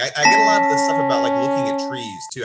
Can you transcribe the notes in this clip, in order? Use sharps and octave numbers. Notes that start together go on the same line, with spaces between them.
C#4 A5 A#6 B6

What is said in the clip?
I, I, get a mm-hmm. lot of the stuff about like looking at trees too.